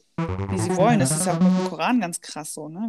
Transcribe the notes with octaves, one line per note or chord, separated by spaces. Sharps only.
E3
F#2
G2
G2
A2
F#3
E3
D#3
C3
D#3
F#3
E3
F#3